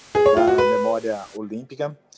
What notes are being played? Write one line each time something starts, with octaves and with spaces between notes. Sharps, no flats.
G#4
C#5
F4
F#4
B4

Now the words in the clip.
da Memória Olímpica.